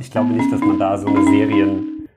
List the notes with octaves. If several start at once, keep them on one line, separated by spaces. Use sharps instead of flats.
B3
C#4
D#4
C#4
D#4
C#4
D#4